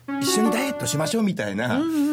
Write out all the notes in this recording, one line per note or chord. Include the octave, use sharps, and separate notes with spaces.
C#4
F#4
D4